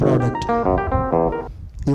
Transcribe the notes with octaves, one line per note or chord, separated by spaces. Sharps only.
G#1
G4
A#5
A#3
F#2
G4
C4
E2
A#4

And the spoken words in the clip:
ప్రోడక్ట్ ఈ